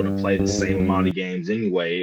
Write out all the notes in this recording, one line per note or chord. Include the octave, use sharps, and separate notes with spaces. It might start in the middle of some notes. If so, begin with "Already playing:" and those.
Already playing: G2
G2
G#2
G2
G2
F#2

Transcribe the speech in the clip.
going to play the same amount of games anyway.